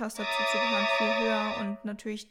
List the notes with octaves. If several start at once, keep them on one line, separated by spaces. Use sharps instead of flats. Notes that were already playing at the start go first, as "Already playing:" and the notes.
C#5 E5 A#5 D6 D#6 A6